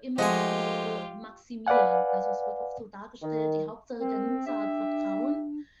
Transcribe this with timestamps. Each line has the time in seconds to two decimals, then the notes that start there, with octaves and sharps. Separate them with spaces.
0.18 F3 G#3 A3 F4 G4 D#5 F#5 G#5
1.67 B4 D5 F5 F#5 G#5
3.22 D#3
3.99 C4 A#4
4.46 D4 G4 E5